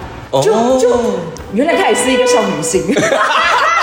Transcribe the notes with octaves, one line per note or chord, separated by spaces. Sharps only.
B4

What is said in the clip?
哦，就哦就原来她也是一个少女心，